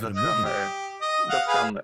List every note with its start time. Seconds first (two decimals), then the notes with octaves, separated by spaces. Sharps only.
0.16 D#5
0.45 G4
1.01 D#5
1.30 F5 F#5
1.48 G#4 B4 F5